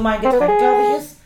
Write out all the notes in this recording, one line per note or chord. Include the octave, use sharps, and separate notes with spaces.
C4
B3
D4
G#4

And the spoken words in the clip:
mein Getränk, glaube ich, ist.